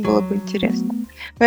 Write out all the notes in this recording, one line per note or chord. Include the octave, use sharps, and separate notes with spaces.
F#3
A3 B3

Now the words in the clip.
было бы интересно. Но